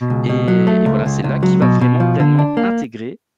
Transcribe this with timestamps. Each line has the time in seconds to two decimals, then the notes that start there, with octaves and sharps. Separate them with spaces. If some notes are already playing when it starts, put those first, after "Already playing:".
Already playing: B2
0.10 C#2
0.29 B2
0.48 F#3
0.67 A3
0.86 C#2
1.06 C#2
1.24 C#2
1.43 F#3
1.62 B2
1.81 B2
2.00 F3
2.20 D3
2.39 D4
2.57 A#3